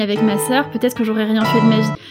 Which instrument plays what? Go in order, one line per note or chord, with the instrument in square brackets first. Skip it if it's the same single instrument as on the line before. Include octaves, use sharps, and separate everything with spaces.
[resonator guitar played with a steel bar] D#3 A4 B4
A#3
[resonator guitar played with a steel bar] B2 [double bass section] D3 F3 [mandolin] A#4 B5 [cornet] E5